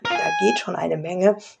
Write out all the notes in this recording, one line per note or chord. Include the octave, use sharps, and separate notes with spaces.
A#4
F4
G#5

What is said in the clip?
da geht schon eine Menge.